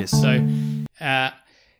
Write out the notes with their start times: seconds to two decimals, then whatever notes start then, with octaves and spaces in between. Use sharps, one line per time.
0.13 D3 A3